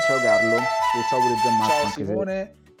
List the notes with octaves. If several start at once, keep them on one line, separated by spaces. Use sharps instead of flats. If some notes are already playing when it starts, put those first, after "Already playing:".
Already playing: E5
A5
B5
A5
A5
A5
B5
A5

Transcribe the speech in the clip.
ciao Carlo e ciao pure Gianmarco. Ciao Simone.